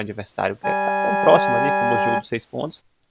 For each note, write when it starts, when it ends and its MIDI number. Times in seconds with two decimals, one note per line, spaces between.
0.64 2.18 55
0.64 2.18 80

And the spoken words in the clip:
adversário que está tão próximo ali, famoso jogo dos seis pontos.